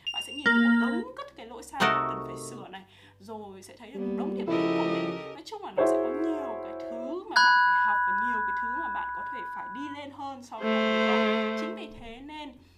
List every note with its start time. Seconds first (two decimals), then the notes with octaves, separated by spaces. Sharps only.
0.07 F7
0.46 A#3
1.80 C3 A3 D#4 F#4 A4 A#4
3.95 G3 A#3 B3
4.48 C#3 F3 E4 G4 A4 A#4 D#5
5.77 E4 F#4 G#4 C5 C#5
7.36 B5 F#6 G#6
10.62 A3 C5